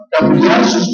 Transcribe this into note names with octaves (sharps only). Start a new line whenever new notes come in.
G#3 C4 F4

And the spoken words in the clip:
cambiar sus